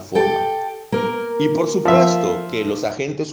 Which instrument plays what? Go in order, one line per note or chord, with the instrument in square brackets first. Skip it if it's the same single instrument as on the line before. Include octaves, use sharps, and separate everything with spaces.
[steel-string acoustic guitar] G4 A4 G5
A#3 A#4
[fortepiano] F3 E5